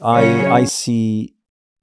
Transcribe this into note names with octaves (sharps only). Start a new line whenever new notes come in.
C#3 F#3 C#4 C#5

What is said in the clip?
I I see